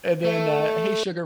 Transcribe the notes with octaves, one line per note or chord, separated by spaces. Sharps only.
A3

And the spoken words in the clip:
and then, uh, hey, Sugar